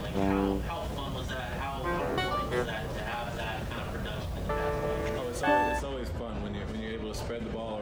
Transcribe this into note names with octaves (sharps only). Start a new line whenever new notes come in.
G2
F3
E2
F#4
D5
B2
E3 A4 D5
D4 F#5 A5 G#6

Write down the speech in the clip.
Like, how how fun was that? How how rewarding was that to have that kind of production in the passing game? Oh, it's always it's always fun when you're when you're able to spread the ball